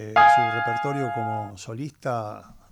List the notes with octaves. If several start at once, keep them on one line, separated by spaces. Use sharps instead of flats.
F5 G#5 D#6 G#6